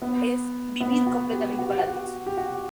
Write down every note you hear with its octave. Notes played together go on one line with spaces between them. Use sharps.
B3
B3
F#4
G4
F#4
G4
F#4
G4
F#4